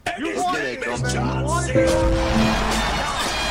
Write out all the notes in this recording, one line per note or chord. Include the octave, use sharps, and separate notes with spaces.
C2
C2 E4 C5
A3